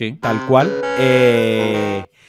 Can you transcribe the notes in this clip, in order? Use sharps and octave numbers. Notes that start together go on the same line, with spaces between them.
C3
C#3 B4
C#4
A#2
D#3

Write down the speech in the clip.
tal cual, eh,